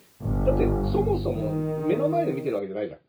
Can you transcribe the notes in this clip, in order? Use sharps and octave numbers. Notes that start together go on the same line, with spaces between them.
G1
D#3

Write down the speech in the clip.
だって、そもそも目の前で見てるわけじゃないじゃん。